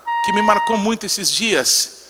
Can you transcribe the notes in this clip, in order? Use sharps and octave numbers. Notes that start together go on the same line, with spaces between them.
A#5